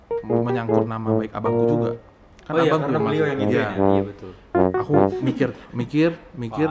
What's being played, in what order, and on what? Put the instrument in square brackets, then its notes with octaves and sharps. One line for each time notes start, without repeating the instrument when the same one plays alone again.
[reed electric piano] A#4
[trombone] A#2 [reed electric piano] G#4
[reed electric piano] G4
[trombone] A2 [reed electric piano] G#4
[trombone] A2
[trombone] A#2 [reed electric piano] A#4
[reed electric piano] G#4
[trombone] G#2
G2
[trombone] F#2 [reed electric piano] F4
[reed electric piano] F#4
[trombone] G2 [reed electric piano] F4
[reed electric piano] F#4
D#4